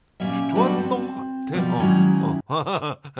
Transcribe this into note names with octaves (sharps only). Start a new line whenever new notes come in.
A#2 G3 A#3 C#4 E5
G3 A3 B3 D4 F#4 B4
C4
B2 F3 G3
D#3 F#3 G#3 C#4 D#4 E4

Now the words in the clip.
조- 좋았던 것 같아, 어, 어.